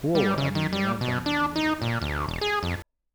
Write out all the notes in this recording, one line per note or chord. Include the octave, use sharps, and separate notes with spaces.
G3
C#3
D#3
G3
B2
D4
D#4
A#2
D2
E1
G#4
F2